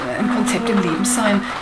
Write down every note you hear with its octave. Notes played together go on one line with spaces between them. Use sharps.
B3
A#3
B3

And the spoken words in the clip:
äh, ein Konzept im Leben sein.